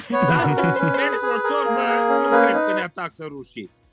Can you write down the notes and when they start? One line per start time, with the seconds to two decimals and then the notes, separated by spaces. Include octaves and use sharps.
0.12 B3 C#5
0.28 B4
0.35 F#4
0.42 A#4
0.56 C#4 B4
0.79 C#4
1.01 G#4
1.22 G#4
1.44 G#4 A#4
1.65 A#3
1.88 G#4
2.09 C#4
2.32 A#3 B4
2.54 D#4